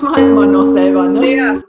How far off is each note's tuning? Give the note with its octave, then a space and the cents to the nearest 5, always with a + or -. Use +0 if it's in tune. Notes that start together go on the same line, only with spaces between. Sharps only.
C#4 +0 A#4 -15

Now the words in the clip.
man halt immer noch selber, ne? Ja,